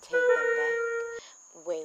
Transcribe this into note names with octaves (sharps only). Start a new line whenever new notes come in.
B4
A#4